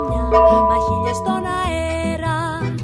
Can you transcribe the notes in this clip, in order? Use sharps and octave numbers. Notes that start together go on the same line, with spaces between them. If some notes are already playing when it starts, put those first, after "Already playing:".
Already playing: A4 E5 B5 D6
A4 E5 B5 D6